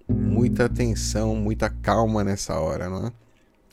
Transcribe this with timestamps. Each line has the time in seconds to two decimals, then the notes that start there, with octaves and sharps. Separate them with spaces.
0.09 A1 G#2 B2
0.70 A#1